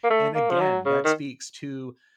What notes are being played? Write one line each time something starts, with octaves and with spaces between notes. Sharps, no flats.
A#3
A3
A#3
F3
F#3
C#3
D#3